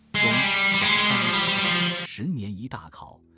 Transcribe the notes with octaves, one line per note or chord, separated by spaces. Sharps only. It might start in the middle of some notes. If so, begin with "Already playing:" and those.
G#3
G3
G3
G#3
G#3
G3
F3
G3
G3
G3
F3